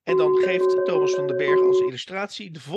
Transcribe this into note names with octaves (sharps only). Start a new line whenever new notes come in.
F#4
F#4
C#5
F#4
C#5
F#4
C#5
C#5
F#4
F#4